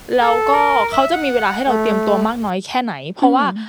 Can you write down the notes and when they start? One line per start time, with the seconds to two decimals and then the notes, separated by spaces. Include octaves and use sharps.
0.21 A4
0.52 A#4
0.93 E5
1.13 F#5
1.67 A3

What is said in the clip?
แล้วก็เขาจะมีเวลาให้เราเตรียมตัวมากน้อยแค่ไหน เพราะว่า